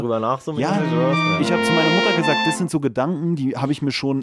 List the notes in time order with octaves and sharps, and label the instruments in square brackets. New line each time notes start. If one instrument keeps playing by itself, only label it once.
[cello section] E3 D#4
[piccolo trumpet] D6
[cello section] A3 C4 F4 [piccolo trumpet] A#4
[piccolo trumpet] A5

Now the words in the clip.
drüber nach, so Ja, mäßig, oder was? Ja. ich habe zu meiner Mutter gesagt, das sind so Gedanken, die habe ich mir schon